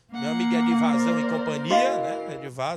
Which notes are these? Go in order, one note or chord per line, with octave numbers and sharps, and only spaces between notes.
A#3 F#5
A#4 C5 D5
E3 F#4 A#4 D#5 F5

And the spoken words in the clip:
meu amigo Edivazão e companhia, né? Edivar,